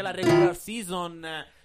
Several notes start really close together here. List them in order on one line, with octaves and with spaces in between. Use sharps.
F4 E4 D#3